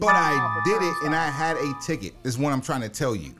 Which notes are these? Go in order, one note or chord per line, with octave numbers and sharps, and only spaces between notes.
G#5 B5 D6 D#6 A6